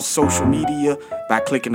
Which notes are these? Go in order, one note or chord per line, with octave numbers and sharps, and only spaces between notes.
F2
A#1
F#5
A4
E5
C#5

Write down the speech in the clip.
social media by clicking